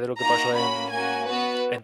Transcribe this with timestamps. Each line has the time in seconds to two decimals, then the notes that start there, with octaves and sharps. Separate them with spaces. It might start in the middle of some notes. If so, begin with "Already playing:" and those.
0.21 A#3 D#4 F#4 A#5
0.56 A#3 C#4 F#4 B5
0.91 A#3 C#4 F#4 G#5
1.27 B3 F#4 B4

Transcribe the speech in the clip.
de lo que pasó en, en